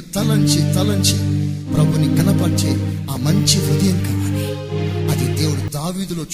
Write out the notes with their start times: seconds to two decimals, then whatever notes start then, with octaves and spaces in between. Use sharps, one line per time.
0.13 G2 D3 D4
1.65 G2 D#3 C4 D#4
3.16 G2 D3 D4
3.53 G4 A#4
4.28 G#4 C5
4.66 G2 D#3 F4 G#4
5.04 F4 G#4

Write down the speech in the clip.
తలంచి తలంచి ప్రభుని కనపరిచే ఆ మంచి హృదయం కావాలి. అది దేవుడు దావీదులో